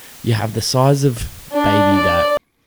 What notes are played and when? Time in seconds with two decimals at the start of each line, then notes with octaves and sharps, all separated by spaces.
1.52 D4
1.93 D5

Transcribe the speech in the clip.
you have the size of baby that